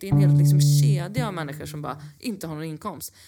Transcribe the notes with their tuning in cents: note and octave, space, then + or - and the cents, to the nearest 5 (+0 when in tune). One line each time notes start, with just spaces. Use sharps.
D3 -30
D3 +45